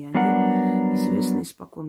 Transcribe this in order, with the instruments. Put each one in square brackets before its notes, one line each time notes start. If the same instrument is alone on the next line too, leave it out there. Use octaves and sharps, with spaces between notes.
[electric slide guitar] F#3 G3 B3 D4 A#4 F#5